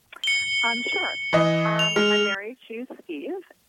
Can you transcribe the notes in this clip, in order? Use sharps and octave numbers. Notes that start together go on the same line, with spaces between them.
C#7 G7
E3 D#5
F7
G#3 F6